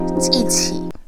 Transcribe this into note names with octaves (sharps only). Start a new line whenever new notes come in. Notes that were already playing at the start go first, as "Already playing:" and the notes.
Already playing: F3 C4 D#4 G4
F3 C4 D#4 G4